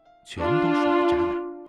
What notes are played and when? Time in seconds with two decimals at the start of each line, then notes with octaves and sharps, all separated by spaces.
0.38 D4 F4